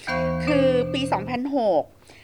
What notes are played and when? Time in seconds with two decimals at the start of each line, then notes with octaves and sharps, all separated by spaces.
0.07 D#2 E3 B3 C5 F5 C#6
0.47 B2 D4 C5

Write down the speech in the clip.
คือปี2006